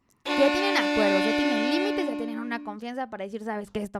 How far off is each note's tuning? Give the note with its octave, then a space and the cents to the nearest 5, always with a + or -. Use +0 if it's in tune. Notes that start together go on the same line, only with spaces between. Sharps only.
D4 +0 F#4 -45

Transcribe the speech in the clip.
ya tienen acuerdos, ya tienen límites, ya tienen una confianza para decir, sabes que esto